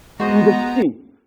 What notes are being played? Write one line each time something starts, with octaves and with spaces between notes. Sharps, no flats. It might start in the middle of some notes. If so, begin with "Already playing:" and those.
G#3 B3 F#4 C5 D#5 A#5